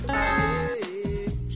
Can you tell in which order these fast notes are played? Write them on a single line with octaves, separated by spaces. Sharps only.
C#4 A4 D#5 C5 G#4